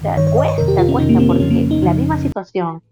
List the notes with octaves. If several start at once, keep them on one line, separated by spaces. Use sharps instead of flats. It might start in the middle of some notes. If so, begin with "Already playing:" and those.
Already playing: G2 D#3
G2 D#3 C#5
C#5
D#5
C#5
F2 C3 D#3 A#4
G4
F4
C#4
F2 C3 D#3 D#4
A#3
C4
C#4
F2 C#3 F3 C#4
A#3
D#4
F2 C#3 F3